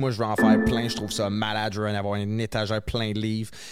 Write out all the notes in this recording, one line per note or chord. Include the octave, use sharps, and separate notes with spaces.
A3 A#3 C4 F4 A4 A6